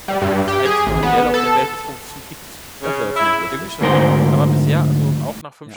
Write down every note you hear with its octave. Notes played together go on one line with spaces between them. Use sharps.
G3
G2
G4
G#4
A1
B3
A4
C#3
E4
D2 G#2 A#4 C5